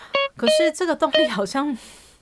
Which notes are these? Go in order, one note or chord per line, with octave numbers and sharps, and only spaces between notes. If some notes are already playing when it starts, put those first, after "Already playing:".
C#5
D#5
D#5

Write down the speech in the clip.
可是这个动力好像